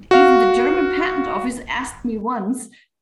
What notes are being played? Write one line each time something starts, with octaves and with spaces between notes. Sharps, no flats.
F#4 F5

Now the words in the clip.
even the German patent office asked me once,